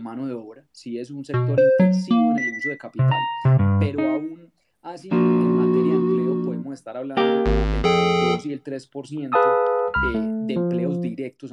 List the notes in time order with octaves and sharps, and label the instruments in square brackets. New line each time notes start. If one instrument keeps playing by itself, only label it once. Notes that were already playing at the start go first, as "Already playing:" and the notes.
[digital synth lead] B2
C5
F#3
A#3
B6
[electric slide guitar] C3
A#5
C3
G2
D#4
[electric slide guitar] F3 A#3 D4 [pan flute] F#4
[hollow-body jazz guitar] A#3 G4
[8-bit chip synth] G#1
[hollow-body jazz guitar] F2 [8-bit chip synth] G#4 A4 G5
[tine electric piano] G#4 B4 F5 A5 D#6 E6
C2 B5 F6
A3
F3